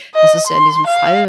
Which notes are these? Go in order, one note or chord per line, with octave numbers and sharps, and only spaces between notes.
D#5
C6
F5